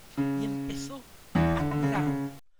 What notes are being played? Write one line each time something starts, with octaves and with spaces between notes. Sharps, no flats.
C#3
E2 E3
D3
D3
C#3
D3
C#3